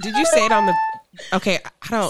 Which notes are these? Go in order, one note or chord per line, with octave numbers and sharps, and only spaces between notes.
G#5
E5
D#5
C#6
A5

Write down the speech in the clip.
Did you say it on the? Okay, I don't.